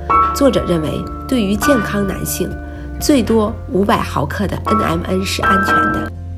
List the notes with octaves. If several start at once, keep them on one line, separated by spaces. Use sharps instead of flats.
C#6 E6
D6 F#6
C#6 E6
E6 G6
E6 G6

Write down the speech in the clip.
作者认为，对于健康男性，最多500毫克的 NMN 是安全的。